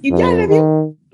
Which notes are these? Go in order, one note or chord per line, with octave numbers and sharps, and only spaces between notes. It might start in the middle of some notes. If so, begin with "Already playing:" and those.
F2
D#3